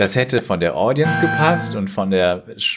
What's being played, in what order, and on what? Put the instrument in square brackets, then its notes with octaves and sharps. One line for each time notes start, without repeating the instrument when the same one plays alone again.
[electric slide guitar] A2 E3 A#3 [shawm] G5